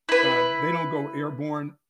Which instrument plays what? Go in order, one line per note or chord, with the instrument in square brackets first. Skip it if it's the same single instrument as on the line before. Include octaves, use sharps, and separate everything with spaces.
[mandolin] E4 B4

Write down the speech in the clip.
uh, they don't go airborne.